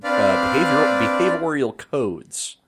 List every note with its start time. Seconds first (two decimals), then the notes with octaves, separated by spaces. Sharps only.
0.04 C4 D4 B4 D5 F5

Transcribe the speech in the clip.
uh, behavior behavioral codes.